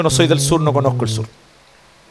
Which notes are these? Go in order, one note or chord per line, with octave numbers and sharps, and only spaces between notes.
C3
C#3
D#3
B2
B2
A2